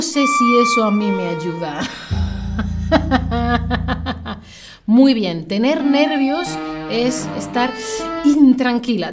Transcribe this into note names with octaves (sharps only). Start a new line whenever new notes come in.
D6
A#4
A1 E2 G3
C4
G5
D#3
D#3
G2
A4
E4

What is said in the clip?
sé si eso a mí me ayuda. Muy bien, tener nervios es estar intranquila.